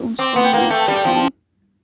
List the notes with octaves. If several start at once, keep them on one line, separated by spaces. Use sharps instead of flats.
C4 D6
B3
G5
A#3
A3 G5
G3
G5
F3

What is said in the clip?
ontspanning met zich mee.